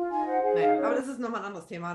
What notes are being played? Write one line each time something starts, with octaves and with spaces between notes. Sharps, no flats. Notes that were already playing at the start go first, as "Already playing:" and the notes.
Already playing: F4
D#4 G#5
C5 F#5
G#4 F#5
D#4 F5
C#4 C#5